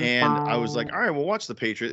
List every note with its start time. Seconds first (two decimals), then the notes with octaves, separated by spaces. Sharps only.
0.22 D3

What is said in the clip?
And I was like, all right, we'll watch the Patriots.